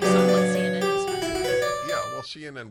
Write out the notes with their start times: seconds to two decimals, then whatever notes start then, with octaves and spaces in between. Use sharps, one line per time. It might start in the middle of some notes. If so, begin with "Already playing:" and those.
0.02 C#3 F#3 B3 D4 G4
0.19 B4
0.29 D5
0.38 C#5
0.55 C#5
0.82 G4
1.08 F#4
1.22 E4
1.35 F#4
1.44 B4
1.48 C#5
1.62 D5
1.89 D5